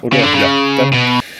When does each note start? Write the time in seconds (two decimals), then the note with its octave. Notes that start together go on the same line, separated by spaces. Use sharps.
0.13 C#3
0.24 D3
0.34 C#3
0.94 B2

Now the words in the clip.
Oder? Ja, dann